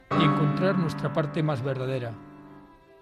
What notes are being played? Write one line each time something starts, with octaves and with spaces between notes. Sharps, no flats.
D2 C#3 G3 C#6 D#6 E6